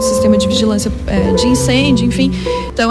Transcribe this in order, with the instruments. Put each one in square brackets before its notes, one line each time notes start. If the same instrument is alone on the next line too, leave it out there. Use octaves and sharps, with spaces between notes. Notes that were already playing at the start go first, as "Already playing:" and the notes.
Already playing: [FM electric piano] A3 [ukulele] C5
[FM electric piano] F#2
B3
E2
[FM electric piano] E2 [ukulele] B4
[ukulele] A4
B4
[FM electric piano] C3
F#3
F#3
[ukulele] B4